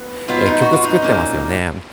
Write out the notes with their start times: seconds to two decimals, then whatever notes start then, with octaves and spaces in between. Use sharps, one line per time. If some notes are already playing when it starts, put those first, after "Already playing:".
Already playing: B3
0.28 G#2 F#3 B3 F4
0.46 D#4
0.62 F#4
0.73 F4
0.85 D#4
1.02 A#2 F#3 A#3 C#4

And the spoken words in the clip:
えー、曲作ってますよね。